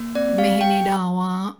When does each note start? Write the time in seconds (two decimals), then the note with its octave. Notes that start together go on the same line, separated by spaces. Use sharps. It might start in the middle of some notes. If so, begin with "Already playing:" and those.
Already playing: A#3
0.15 C4 D5
0.38 G4 F5
0.61 G4 G5